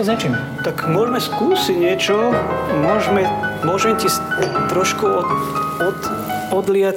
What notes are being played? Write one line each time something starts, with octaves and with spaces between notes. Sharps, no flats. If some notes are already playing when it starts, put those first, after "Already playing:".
F#1 E2 D#3 A3 C#4 E6
F#6
F#6
G#2 D#3 A3 C#4 E6
D#6
G#5
F#5
F#1 E2 C#3 G#5
E5
D#5
C#5
E1 E2 C3 D#3 F#3 D#5
C5
C#5
E5
D#5
G#1 G#2 E3 C4 F#5
G#5
F#6
E6
D#2 D#3 F#3 E6
E6
F#6
F#2 D#3 G#3 E6
E6
D#6
C6
D#2 C#3 G#3 C#6
D#6
F#6
A1 G#2 D#3 A3 E6
F#5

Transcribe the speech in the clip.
sa s niečím? Tak môžeme skúsiť niečo. Môžeme, môžem ti trošku od, od, odliať